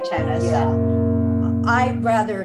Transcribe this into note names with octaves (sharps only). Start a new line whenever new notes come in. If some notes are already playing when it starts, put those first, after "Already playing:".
C5
F#2 A#2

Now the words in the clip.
tennis. Yeah. I'd rather